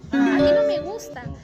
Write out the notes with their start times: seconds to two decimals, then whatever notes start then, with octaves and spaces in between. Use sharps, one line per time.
0.13 C#4
0.20 G#3
0.26 F#4
0.33 C#4
0.39 D5